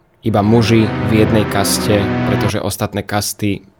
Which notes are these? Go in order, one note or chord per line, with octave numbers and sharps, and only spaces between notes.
E2 C3 F#3
C3 E3 B3 D#4
E2 C3 E3 G3
C3 F#3 C4
E2 B2 G3 B3 D#4
E2 B2 F#3 B3 E4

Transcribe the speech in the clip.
iba muži v jednej kaste, pretože ostatné kasty